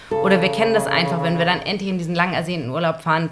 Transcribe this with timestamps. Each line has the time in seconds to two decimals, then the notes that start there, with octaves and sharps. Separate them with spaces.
0.11 C#3 A4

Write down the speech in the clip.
oder wir kennen das einfach, wenn wir dann endlich in diesen lang ersehnten Urlaub fahren,